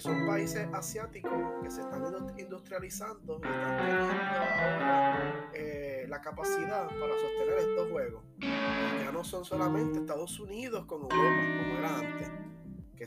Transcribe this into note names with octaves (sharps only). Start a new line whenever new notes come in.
C#3 E3 E4 B6
C4 F4 A#4
C3
F#3
G3
E5
E3
C#3
D3
G4
A4
A2 C#4
D#3
E3 C4 D4 D#4 F#4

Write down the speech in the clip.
son países asiáticos que se están industrializando y están teniendo ahora eh, la capacidad para sostener estos juegos. Y ya no son solamente Estados Unidos con Europa, como era antes que